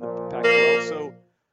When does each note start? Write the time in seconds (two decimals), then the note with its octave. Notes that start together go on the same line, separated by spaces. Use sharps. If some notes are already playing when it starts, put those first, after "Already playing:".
Already playing: A#2 F3
0.44 A#3